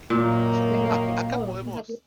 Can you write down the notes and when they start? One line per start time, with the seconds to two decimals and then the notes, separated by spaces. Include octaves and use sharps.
0.10 F#2 A#2 D#3 A#3